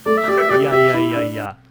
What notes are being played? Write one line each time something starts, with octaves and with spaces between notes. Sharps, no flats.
A3 D5
E5
G4 D5
E5
G4 D5
G4 E5
E4
D4